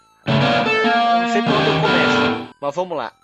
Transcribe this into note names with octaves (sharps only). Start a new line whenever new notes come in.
C#3 A3 A4
A#3 B3 C#4 D5
A4
A#3
D#3 C#4 G4
B3 D4 E4 G4 A4 A#4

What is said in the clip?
é, é, eu não sei por onde eu começo, mas vamos lá.